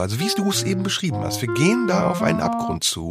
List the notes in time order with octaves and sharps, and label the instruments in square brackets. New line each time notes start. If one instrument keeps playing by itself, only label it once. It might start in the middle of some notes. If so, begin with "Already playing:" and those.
[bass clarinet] G4
A#2
G#2
F4
F3
A3
A#3